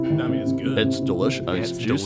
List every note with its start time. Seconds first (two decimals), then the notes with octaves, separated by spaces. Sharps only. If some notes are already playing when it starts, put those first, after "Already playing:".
Already playing: C3 E4
0.10 D#3
0.29 C3
0.47 C3
0.65 C3
0.84 C3
1.02 C3
1.20 C3
1.39 F3
1.57 F3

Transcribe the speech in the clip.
I mean, it's good. it's delicious. Uh, yeah, it's, it's juicy.